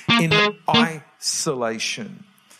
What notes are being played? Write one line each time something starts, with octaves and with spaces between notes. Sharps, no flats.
A#3
G#3
A#3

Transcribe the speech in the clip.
in isolation.